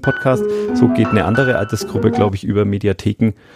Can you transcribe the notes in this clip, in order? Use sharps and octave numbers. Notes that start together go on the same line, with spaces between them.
F#6
G#3
B3
E5
E6
F#6
G3
A#3
F#5